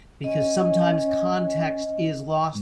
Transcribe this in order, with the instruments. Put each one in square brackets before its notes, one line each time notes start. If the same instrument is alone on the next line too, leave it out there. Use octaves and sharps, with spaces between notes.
[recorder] C#4 [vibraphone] D#5